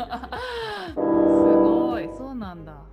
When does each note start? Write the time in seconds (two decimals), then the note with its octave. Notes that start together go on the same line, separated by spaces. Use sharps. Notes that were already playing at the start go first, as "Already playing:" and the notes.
0.97 G2 B2 D#3 E4